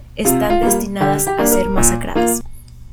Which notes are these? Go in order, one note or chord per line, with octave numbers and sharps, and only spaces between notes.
C3 F4
F4
G3 A#3
D3 G4
G4
A#3 D4
A#4
A#2
A#3 F4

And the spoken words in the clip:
están destinadas a ser masacradas.